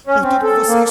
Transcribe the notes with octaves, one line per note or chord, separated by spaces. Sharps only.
C#4
C4
A4
A#3